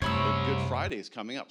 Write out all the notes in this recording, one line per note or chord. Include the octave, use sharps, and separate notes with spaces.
F#2 C3 G3 A3 C#5 B5 E6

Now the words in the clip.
but Good Friday is coming up.